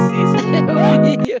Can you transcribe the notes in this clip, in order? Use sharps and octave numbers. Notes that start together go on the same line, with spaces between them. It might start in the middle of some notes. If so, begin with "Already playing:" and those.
Already playing: C#3 F#3 A#3 C#4
G#4
G#4
F#4
D#3 G#3 B3 F#4